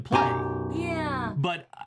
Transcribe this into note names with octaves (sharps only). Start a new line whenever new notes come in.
B1 F#2 G4 G#5 A#5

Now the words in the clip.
play. Yeah. But